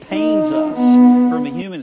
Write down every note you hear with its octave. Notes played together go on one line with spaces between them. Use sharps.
D#4
B3